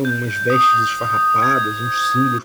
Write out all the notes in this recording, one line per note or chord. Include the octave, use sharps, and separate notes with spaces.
G6
D#6
G#6